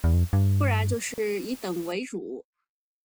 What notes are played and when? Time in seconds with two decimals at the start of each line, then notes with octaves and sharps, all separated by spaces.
0.04 E2
0.14 F2
0.33 G2